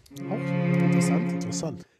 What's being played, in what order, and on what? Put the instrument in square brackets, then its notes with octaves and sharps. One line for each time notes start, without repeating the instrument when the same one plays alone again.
[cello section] C#3 F3